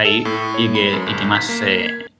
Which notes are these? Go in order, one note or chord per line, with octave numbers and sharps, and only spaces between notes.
A4
A2
C#5
B5
F#2
G1
B6
A#3
G#6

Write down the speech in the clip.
ahí y que, y que más eh,